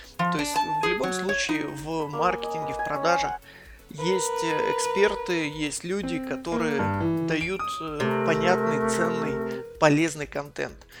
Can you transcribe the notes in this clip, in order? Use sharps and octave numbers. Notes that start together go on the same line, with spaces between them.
F3
D4
A5
G#4
F#3
C#5
D#4
B5
A#3
G#5
D#5
B4
G#5
C#4
C5
F#5
A#4 B4
C4
A#3
G2
E3
D7
D#6
C3 A3 A#4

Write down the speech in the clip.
То есть в любом случае в маркетинге, в продажах есть эксперты, есть люди, которые дают э, понятный, ценный, полезный контент.